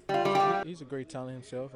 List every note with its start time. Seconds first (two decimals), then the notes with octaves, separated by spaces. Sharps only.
0.09 G3 F4
0.25 G3
0.35 G4
0.40 G3